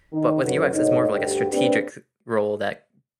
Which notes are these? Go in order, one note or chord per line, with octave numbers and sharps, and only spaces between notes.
D#3 D#4
F#2 D3 F#3 B4
D2 G#2 D#4 C#5 D#5
D2 G2 G4
A#3 C4 D4 G4 B4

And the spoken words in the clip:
But with UX, it's more of like a strategic role that